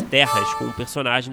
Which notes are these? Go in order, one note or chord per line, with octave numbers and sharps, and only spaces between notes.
A4 D5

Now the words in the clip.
terras, com o personagem